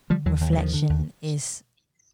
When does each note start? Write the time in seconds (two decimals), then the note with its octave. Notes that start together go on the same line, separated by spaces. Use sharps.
0.10 D3 F3 G3
0.26 D#2 E3 F#3
0.41 D#2
0.53 F#3
0.57 D3 D#3 F3
0.74 D3
0.90 D#2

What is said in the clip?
reflection is